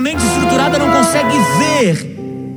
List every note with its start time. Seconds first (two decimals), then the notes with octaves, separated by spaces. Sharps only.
0.13 E2 F4 F5
0.81 E4
1.12 C#3 B4